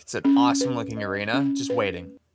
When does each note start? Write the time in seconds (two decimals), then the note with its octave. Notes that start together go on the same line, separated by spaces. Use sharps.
0.25 C#4
0.61 B4
0.97 D#5
1.34 C#4
1.70 B4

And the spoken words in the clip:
It's an awesome looking arena. Just waiting.